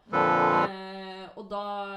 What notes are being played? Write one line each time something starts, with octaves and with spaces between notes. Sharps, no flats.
F2 A#2 D3 F3 A4 B4